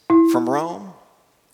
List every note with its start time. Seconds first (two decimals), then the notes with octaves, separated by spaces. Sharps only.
0.10 E4